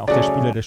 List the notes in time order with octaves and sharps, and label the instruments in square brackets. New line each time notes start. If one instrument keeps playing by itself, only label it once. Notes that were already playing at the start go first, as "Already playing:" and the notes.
[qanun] C#3 F#3 A3 C#4 [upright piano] D5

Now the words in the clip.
auch der Spieler des